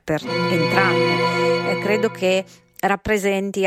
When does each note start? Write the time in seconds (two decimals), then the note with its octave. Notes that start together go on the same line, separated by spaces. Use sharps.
0.22 B2 F3 F4 B4 C#7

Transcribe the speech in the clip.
per entrambi, eh, credo che rappresenti